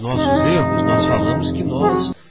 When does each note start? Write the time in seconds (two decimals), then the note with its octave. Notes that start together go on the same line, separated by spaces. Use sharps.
0.13 F1 D#4
0.25 C#4
0.34 D#3 D#4
0.55 F1
0.76 F1
0.98 F2
1.18 D#3
1.39 F1
1.60 F1
1.80 F#3 G#4
1.89 F#4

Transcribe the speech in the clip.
nossos erros, nós falamos que nós